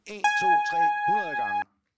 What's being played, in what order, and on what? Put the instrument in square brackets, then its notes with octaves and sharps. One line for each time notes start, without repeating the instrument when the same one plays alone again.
[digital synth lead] G#5